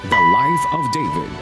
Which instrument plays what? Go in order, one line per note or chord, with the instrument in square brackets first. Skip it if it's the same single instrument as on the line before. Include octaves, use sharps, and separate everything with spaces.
[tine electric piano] B5